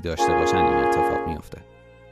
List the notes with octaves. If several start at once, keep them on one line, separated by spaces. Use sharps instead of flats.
A#3 C#4 F4 G#4 G#5